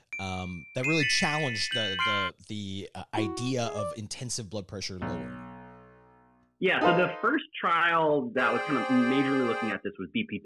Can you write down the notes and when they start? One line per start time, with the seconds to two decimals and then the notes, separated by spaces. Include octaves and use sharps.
0.13 D7
0.83 C7 D#7 E7
1.00 A6 B6 C#7 F#7
1.71 G6 F#7
1.99 C6 F6 C7 D7 F#7 G7
3.17 E4 F#4
3.65 G#4
3.78 D5
5.02 B1
6.81 D#4 F4 A4 B4 C5 F5
8.37 G#4 C5 D5 G5